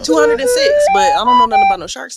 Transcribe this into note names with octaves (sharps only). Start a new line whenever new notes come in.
B4
A#4
B4
C#5
D5
G5
G#5
B5
G5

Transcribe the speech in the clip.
two hundred and six. But I don't know nothing about no sharks